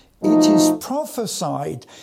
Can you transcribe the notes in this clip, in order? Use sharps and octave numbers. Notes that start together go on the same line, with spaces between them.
B2 F3 A3 D#4